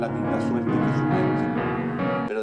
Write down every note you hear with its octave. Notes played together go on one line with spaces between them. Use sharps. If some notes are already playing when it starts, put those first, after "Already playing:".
Already playing: A#2 C#3
G#2
A#2 E3 A#3 C#4
B2 D#3 G#3 B3
C#3
D#3
G#2 C#3 F#3 A#3 D#4
E2 B2 A#3
B2 F#3 A#3 C#4